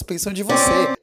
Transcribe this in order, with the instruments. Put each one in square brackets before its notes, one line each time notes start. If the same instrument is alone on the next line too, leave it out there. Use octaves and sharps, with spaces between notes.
[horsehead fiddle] C4 [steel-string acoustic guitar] C#4 [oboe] D5